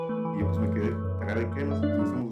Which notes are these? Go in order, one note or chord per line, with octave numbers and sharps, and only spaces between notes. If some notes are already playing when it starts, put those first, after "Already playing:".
Already playing: E3 B4
A3
E3
F#2
A3
A3
A3
F#2
E3
F#2
A3
F#2 E5
D4 D5
F#3